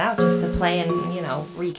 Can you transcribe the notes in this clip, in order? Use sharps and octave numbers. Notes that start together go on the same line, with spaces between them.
F3 A#3 G#4 C5
F4